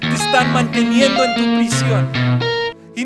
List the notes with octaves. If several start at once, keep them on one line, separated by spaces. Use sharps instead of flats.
D#2
G#4
D#2
A#3
G3
F5
A#3
C3
B2
A#4